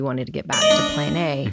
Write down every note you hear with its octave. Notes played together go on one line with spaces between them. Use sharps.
D5
D#5
D4